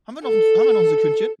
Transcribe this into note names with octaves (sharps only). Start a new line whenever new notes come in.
A4